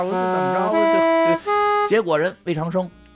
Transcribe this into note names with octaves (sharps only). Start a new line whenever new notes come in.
F#3
E4
G#4